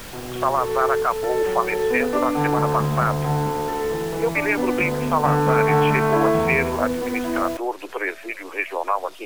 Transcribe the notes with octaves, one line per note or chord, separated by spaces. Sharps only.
B2
F#4
A4
A4
A4
A4
F#3
A4
B3
D4
D3
D2
D2
D2
D3
D2
A4
E3
E3
D4
B3
D2
B3
D3
A3
D3
A3
E4
E2
B3
B3
B3
E4